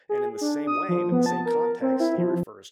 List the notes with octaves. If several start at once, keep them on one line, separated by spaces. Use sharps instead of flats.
G#4
D4
D#6
F3
B3
A5
A#4
C4
E4
F3